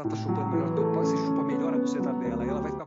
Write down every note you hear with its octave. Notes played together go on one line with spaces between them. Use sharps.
A2
F#3
E3
A3
C#4
C#4
B3
B3
F#3
D2
G4